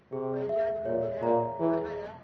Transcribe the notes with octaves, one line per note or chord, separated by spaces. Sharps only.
C3 G#4
E5
A#2 C#5
A#2 A#5
E3 G#4